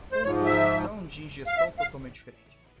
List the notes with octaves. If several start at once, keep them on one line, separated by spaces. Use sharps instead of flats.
C5
G#2 F3 C#5
E5
F5
E5
F5